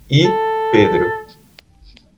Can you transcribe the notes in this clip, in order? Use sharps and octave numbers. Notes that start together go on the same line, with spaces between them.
A4